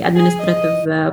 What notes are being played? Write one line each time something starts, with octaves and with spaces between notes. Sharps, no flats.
G#4
D#5